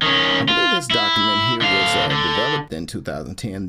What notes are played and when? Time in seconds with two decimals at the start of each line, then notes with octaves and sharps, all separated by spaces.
0.02 D#3 C#4
0.49 F4
0.91 E4
1.61 D3 F5
2.11 D3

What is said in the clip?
I believe this document here was uh, developed in 2010.